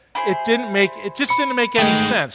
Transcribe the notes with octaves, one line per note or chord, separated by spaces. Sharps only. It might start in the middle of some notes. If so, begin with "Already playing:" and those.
E4 G#4 C5
B5 C#7
D#3 G#3 A3 D#4 G5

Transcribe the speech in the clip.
it didn't make it just didn't make any sense.